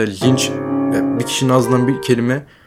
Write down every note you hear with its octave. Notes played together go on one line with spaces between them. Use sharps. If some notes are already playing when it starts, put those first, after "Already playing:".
G#1 C#3
C#4
A#4
G4 B5